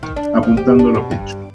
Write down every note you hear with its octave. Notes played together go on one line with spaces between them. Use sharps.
D#3
D4
F3
G4
D4
B2
G2